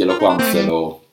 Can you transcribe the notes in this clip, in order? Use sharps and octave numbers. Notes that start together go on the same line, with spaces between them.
F4
D#4
D4
A#3 C4
A3
G3